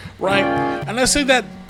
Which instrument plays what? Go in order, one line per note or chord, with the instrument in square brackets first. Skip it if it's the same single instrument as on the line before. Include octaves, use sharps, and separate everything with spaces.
[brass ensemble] D#3 G#3 F4 [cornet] C#4 [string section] D5 G5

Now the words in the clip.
right? And let's say that